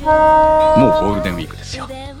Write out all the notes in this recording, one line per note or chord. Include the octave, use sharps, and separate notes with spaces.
D#4